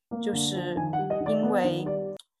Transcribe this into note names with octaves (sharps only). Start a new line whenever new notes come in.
A#3
D3
F3
D#3 G#5
F#5
G3
D#5
D#3
D5
B3
D#3
G3 D5